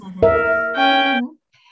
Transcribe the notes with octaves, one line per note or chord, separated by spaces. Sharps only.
A#4 E5
C#4 G5